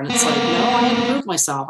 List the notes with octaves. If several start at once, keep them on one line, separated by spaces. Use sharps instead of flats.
A#3 B3